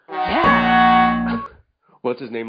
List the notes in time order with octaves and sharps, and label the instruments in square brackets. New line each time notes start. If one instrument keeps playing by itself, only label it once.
[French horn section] D#3 F#3 F#4
[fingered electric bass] A#1 A#3 [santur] C#5